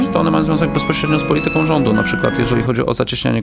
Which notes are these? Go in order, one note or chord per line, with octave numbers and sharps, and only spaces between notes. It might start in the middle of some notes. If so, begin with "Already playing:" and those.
Already playing: G#2 F#3 A#3 C#4
C#3 E3 G#3 C#4
C#6
C#3 E3 A#3 C#4 D#6
E6
F#2 E3 B3
F#6
D#2 C#3 E3 A#3 C#4 G#6